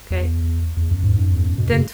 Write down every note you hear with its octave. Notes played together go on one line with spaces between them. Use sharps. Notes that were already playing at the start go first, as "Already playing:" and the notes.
E2
E2
F#2
G#2
F#2
E2
F#2
B2
C#3